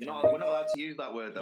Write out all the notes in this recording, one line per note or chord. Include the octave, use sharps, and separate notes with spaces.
D#5